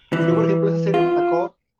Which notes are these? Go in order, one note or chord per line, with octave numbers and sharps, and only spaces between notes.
E3
F4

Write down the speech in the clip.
Yo, por sí. ejemplo, esa serie que sacó,